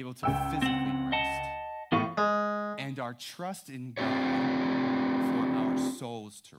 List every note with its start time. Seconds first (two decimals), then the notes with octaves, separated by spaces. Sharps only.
0.23 C#2 G5 E6
0.62 C4 F#5
1.12 D#5 F#5 A5
1.92 A2 E3 B3 F4 F5 C#6
2.18 G#3
3.97 C4 D4 F4 G4 C#5